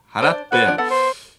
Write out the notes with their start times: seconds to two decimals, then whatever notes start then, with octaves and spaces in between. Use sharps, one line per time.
0.21 D4 C5 D5
0.52 F#4 B4 C5 F#5
0.66 F3 D4
0.78 B3 A4 F#5
0.91 C5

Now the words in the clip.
払って